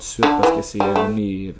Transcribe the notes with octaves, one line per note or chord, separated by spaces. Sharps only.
D3
E3
G3
A3